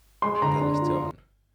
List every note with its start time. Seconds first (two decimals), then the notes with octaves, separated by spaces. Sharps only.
0.22 G#3 C6
0.42 D3 A#5
0.61 D4
0.82 F4